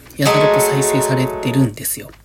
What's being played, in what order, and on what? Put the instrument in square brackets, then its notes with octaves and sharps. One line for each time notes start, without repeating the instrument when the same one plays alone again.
[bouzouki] F#3 G#3 A3 D#4